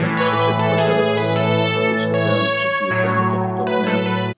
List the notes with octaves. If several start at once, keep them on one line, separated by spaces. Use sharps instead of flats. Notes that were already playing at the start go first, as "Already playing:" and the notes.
Already playing: A2 E3
C#5
B4
A4
G#4
G#4
B4
A4
C#5
A2 F#3
B4
A4
B4